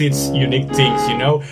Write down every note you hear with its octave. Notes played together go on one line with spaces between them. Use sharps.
C#2
D#1 G#4